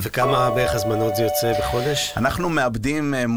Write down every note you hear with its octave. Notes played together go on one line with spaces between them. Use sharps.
G#4 D5 E5 F#5 C#6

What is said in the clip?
וכמה בערך הזמנות זה יוצא בחודש? אנחנו מאבדים